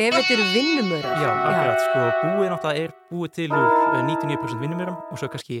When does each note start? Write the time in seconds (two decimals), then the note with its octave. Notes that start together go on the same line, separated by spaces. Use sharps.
0.12 F#4
1.04 F#4 G4 E5
3.50 D#4 E4 A#4 A5